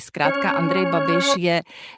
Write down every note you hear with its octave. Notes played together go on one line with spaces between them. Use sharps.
C#4 C#5